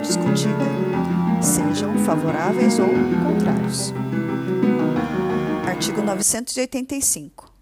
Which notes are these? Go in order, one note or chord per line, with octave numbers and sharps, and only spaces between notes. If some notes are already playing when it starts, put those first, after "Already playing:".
Already playing: A#2 A3 D4
F3
C#3
A3
C#4
F#3
F2
F3
A#3
D3
G2
G#3
B3
D#3
C#2
F#3
A#3
B2
E2
F3
G#3
C3
C3
G3
C3
E3
C3
F#3
B3
D#3
D#2
F#3
D#2
D#3
C#2
E3
G3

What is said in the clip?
discutida, sejam favoráveis ou contrários. Artigo 985.